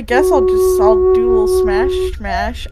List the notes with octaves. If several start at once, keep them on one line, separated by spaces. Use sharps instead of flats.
F#4
F5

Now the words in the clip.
guess I'll just I'll do a little smash smash.